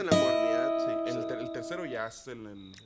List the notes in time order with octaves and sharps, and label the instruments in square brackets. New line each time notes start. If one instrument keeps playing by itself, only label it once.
[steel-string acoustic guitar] E4 D#5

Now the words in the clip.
en la modernidad. Sí, el, sea, ter- el tercero ya es el, el- el